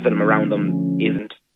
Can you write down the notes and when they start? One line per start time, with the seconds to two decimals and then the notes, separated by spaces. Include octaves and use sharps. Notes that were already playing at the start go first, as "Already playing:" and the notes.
Already playing: F3 A#3
0.09 C#4
0.24 D3
0.39 A3
0.54 F3
0.68 C#4